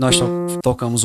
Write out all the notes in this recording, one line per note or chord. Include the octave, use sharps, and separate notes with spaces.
F3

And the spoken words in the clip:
nós to tocamos